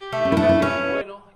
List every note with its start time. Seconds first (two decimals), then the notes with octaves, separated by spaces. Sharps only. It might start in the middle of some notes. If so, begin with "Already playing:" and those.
Already playing: G4
0.12 A3
0.25 C#4
0.32 E4
0.37 A3 D4
0.49 E4
0.62 C#4 B4